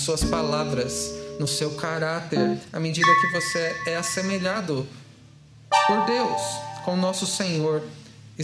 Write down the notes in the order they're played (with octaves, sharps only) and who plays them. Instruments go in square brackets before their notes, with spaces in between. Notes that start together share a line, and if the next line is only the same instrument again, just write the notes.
[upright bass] A#3 D4 [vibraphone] G#4 D5 C#6
[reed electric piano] G#3 F4
[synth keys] C#6 A6 B6
[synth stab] D5 G5 A5 A#5